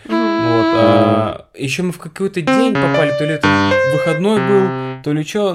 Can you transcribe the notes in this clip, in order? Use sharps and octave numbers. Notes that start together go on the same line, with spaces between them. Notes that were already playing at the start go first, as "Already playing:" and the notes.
E4
G#2
C4
C#3
D5
G2
C5
C3